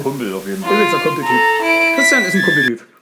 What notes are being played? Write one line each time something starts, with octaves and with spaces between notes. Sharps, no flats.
F4
A4 A#5
E4 D7
B6
G#6 A6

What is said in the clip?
Kumpel auf jeden Fall. Übelster Kumpeltyp. Christian ist ein Kumpeltyp.